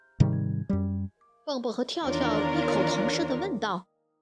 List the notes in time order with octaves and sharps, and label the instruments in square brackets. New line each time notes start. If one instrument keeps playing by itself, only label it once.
[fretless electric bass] G#2 C3 D#3 G3
F#2 G3
[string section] E2 D#3 D4 F4 A#4 C#5